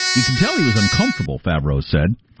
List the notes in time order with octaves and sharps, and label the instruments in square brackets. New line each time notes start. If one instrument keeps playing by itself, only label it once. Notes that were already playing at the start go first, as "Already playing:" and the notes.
Already playing: [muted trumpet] F#4
F#4
F#4